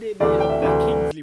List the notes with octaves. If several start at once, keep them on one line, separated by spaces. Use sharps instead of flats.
D2 C3 E3 A3 D5
G5
E5
D2 C3 E3 A3